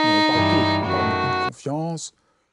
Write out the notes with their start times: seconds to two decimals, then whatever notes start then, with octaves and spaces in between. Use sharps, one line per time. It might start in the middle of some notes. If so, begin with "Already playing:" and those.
Already playing: D#4
0.31 G2 E3 G3
0.84 F#2 D#3 A3 F#4